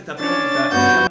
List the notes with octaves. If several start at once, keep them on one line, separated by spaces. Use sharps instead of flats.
C#4 D4 A6
G2 B3 F#4 G6